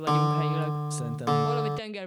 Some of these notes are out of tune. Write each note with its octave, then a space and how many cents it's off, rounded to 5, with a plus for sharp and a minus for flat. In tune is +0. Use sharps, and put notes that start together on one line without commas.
D3 +20
D3 -15